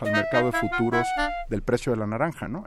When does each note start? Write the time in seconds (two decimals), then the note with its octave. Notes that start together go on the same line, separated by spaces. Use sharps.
0.05 D#5
0.13 D#4 E5
0.33 D#4 F5
0.52 E4 F5
0.72 F4 F#5
0.92 E4 F#5
1.17 D4 F5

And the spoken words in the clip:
al mercado de futuros del precio de la naranja, ¿no?